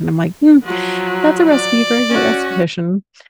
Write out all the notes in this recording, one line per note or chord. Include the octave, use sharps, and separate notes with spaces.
F3 F#3
D5
C#4 F#4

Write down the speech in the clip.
And I'm like, hmm, that's a recipe for a good esthetician.